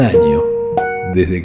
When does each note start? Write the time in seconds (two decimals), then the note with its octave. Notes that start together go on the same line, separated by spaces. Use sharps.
0.14 A#4
0.77 F#5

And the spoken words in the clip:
año desde